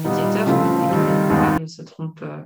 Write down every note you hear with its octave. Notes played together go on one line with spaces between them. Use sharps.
A#2 G3 B3 D#4
C#3 F3 A3 C4 F4
D#3 G3 C4
D#2 D#3 G#3 B3 D#4